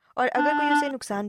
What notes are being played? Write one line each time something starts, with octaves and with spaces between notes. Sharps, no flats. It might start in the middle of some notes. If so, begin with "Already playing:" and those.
D4
D4